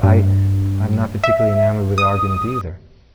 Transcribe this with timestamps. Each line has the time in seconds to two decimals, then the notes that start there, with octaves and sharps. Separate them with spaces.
0.03 G2
1.24 E5
1.98 D#6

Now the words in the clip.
I, I'm not particularly enamored with the argument either.